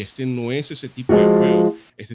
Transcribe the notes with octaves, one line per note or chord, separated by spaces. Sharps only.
F3 G#3 F4 F#4